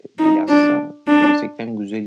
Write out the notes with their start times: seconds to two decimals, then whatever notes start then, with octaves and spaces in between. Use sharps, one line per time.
0.19 D#4
0.49 D4
1.08 D4